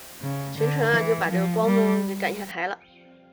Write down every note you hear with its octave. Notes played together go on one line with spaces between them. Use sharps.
C#3
D3
E3
F3
G3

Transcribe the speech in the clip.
群臣啊就把这个光宗给赶下台了。